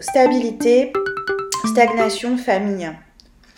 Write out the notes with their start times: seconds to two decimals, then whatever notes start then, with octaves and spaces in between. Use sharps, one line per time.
0.08 G5
0.26 D4 A5
0.60 D4
0.95 G4 E6
1.06 F#6
1.17 E6
1.28 G4 F#6
1.39 E6
1.54 C6
1.64 A3 D6
1.88 C6
2.00 G4 E6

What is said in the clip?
Stabilité, stagnation, famille.